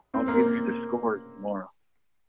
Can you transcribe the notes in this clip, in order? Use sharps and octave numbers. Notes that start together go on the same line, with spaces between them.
C4
A#3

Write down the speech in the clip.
I'll give you the scores tomorrow.